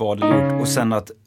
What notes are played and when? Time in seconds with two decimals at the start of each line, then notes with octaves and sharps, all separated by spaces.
0.22 D#4
0.31 C#3 C#4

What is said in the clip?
vad eller gjort, och sen att